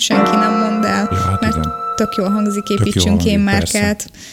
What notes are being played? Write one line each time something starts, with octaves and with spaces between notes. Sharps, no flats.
F#2 D4 F#4 A#4 C5 F5 E6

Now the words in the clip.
senki nem mond el. Ja, hát mert igen. tök jól hangzik, építsünk én márkát.